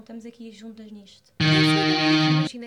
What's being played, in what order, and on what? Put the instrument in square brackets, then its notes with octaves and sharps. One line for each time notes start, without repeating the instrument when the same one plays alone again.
[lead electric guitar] D#3